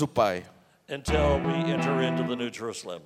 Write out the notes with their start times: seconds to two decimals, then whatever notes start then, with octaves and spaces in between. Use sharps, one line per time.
1.08 D2 F3 E4 F#5
1.44 E3
1.78 E3 B3 G4 E5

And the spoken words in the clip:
o Pai, until we enter into the New Jerusalem.